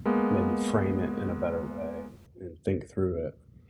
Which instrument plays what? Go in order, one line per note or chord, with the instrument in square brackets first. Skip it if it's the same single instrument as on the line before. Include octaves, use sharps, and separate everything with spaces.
[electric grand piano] G#3 A#3 B3